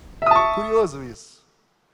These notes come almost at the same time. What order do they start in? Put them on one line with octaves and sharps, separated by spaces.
E5 D#6 A5 C#6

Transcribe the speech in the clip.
Curioso isso.